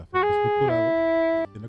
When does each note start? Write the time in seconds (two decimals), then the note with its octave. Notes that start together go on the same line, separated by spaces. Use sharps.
0.14 F#4
0.23 G#4
0.69 E4